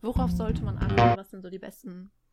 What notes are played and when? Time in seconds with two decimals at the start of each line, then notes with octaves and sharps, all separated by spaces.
0.16 F3
0.49 D#3
0.65 G#2
0.82 G#2
0.89 G2
0.97 A#2